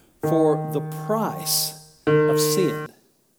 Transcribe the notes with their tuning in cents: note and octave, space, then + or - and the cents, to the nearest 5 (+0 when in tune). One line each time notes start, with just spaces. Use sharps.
D#3 -5
D#3 -40